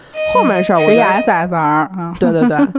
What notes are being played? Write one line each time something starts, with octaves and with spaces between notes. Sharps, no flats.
D#5
D#5